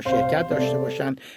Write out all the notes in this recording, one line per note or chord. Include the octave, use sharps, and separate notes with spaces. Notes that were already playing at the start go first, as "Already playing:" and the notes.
C2 C5 F5
C3 A4 D5